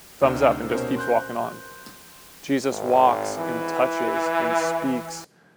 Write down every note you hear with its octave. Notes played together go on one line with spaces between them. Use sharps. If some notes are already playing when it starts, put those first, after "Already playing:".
D2 C3 D4 D#4 D#5 E6
B2 C#4 A#4 C5
C6 F#6 G6
G#1
E3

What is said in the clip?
Thumbs up and just keeps walking on. Jesus walks and touches and speaks